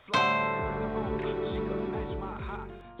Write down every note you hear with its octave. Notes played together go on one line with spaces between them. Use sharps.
A2 D3 G3 A3 F#4 C5